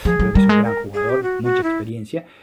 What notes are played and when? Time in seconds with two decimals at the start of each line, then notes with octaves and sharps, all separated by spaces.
0.05 F3 G#4
0.19 F#3
0.35 G3 A#4
0.49 G#3
0.64 A#4
0.94 G#4
1.09 G4
1.23 F#4
1.43 F#4
1.63 E4